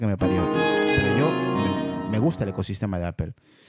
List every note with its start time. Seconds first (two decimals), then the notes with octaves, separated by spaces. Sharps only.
0.20 D#3 F4
0.38 G#3 D#4
0.53 D#3 G#4
0.70 G#3 D#4
0.87 C3 G#4
1.04 F#3 A#3
1.20 C3 F4
1.38 F#3 A#3
1.54 F#2 D#4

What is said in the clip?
que me parió. Pero yo me, me gusta el ecosistema de Apple.